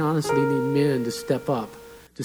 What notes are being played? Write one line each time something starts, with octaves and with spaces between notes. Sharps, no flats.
G#4
A#4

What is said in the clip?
honestly need men to step up, to